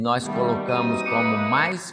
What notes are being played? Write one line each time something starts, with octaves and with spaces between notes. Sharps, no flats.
D#3 G3 A3 B3
E3 C4 D#4 F#4 D#6 D#7
A3 A#3 B4 D6 C#7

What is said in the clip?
nós colocamos como mais